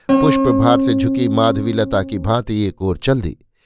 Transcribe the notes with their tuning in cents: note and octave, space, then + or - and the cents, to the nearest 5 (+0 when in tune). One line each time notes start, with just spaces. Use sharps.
C#4 -45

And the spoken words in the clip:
पुष्पभार से झुकी माधवीलता की भांति एक ओर चल दी।